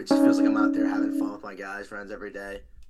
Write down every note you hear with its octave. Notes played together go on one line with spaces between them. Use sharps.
C#4 D#4